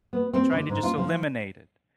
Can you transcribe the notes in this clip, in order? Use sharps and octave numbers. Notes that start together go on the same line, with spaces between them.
B3
C4
D3
G#2
F4
F3